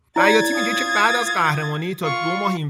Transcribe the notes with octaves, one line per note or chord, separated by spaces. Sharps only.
E4 C#5 D5 G#6 A6
F4 D#6
F4 C#6